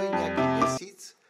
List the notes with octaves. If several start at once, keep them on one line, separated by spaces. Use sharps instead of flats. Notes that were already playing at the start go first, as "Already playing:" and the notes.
Already playing: G3
F2
C3
C3 D6